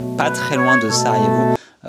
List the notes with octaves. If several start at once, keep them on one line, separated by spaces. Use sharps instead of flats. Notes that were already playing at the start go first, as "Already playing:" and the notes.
Already playing: B2 F#3 A3
B4
C#5
B2 A3 A4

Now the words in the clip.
pas très loin de Sarajevo,